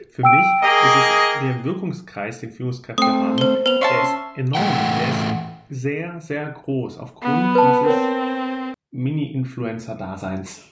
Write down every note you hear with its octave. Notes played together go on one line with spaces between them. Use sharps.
G5 E6 D7
A#3 G#4 D#5
A3 C4 G5 D#6
C5 G7
B3 C5 F7
C#4 E5 A5 C6
A2 E3 A3 F#5 G5
B3
B4 A5
C4 A#4 C#5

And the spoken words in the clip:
Für mich ist es der Wirkungskreis, den Führungskräfte haben, der ist enorm, der ist sehr, sehr groß aufgrund dieses Mini-Influencer-Daseins.